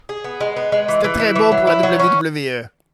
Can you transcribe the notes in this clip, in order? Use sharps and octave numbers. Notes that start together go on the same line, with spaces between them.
G#4
B3
G#3
B3
G#3
E3
E3
E4
E3
F#3
E4
F#3
C#4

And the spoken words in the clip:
c'était très bon pour la WWE.